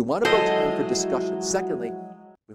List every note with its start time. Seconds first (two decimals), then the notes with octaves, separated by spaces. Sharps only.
0.25 F3 F#3 G#3 E4 F#4 A4 C5 D#5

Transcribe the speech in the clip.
want to build time for discussion. Secondly, we